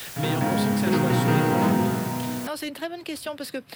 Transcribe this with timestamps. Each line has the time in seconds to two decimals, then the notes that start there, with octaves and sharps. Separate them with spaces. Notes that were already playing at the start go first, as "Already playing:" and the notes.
0.16 C#3
0.23 B2 D#3
0.41 G#2 C#3
0.87 F#3
0.93 B2 D#3
1.10 C#3 F#3
1.28 B2 D#3
1.50 G#2 C#3
1.62 F#2 B2
1.86 B2